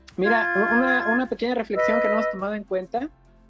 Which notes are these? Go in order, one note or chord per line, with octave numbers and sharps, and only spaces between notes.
F4 G#6
B4 D#5 E6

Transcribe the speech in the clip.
Mira, una, una, pequeña reflexión que no hemos tomado en cuenta.